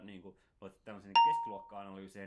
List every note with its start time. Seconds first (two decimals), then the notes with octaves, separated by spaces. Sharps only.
1.16 A#5